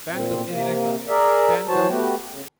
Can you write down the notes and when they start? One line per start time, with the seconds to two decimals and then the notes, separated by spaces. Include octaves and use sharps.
0.11 A#2 C4
0.50 C3 A#3
1.08 G#4 A#4 D5 E5
1.68 E3 F#3 F#4 C5 C#5 A5
1.88 A3 B3 F#4 G4
2.30 C#3